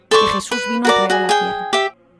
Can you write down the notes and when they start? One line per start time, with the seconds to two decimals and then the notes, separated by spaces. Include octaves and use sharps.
0.11 A4 C5 D5 C#6
0.51 B4
0.85 F#4 A#4 D5
1.10 F#4 G#4
1.29 G#4 G5
1.73 G4 E5